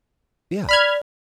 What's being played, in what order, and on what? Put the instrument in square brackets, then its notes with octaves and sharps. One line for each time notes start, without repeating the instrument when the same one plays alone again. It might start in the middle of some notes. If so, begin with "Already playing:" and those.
[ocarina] D5 [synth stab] B5 F6 G#6